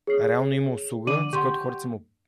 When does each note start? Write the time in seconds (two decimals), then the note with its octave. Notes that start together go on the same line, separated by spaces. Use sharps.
0.07 G#4 C#5 C7
1.07 D3 D6 D#7 F#7
1.33 G4 F#5 C6 C#6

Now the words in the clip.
реално има услуга, за която хората са му,